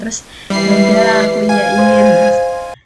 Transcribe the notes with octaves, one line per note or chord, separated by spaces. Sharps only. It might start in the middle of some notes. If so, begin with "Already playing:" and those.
E3 G3 E4 C7
F5 G#5
C5 D#5 F5